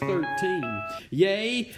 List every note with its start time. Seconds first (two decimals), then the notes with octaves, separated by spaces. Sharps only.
0.02 C#3
0.23 G#5
0.63 E5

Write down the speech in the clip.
13. Yea,